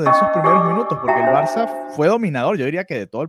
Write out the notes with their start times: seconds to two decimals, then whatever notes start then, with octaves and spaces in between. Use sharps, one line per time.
0.06 C#4 D#5 G5 A5 C#6 E6
0.44 G4 D5 G#5 C#6 D6 E6
1.08 F#4 E5 G5 A5 A#5
1.24 D4 C5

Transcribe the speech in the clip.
De esos primeros minutos, porque el Barça fue dominador, yo diría que de todo el